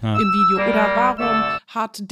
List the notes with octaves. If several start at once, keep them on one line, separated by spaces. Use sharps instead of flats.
E6
G3 A#3
C2 D3 A3 A4 D5 E6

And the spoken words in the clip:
im Video? Oder warum hat